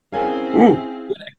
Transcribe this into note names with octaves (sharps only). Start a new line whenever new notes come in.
C4 C#4 E4 G#4 A#4 C#5 F5 G#5